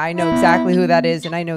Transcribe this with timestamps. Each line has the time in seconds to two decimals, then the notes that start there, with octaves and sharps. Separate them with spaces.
0.14 E4
0.32 B3